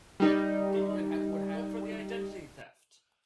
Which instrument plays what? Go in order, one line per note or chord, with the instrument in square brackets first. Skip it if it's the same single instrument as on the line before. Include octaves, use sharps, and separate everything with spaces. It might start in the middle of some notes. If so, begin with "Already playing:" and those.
[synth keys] G3 D#4